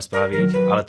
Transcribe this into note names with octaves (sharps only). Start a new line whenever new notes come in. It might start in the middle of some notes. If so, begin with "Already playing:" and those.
A#4
D#3 F#3 A#4
B4